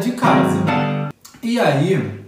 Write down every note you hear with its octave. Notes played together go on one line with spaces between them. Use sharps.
D#3 E3 F#3 G#3 C4
D3 G3 B3 F5 F#5 A5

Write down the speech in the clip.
de casa. E aí,